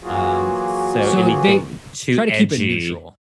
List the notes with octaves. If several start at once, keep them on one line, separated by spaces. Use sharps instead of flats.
E3 F#3 A#3 F4 F#4 G#4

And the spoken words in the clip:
Um, so, So they try to keep it neutral.